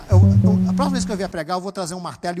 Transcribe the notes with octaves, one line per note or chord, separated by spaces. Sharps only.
G2
G3
A2
F#3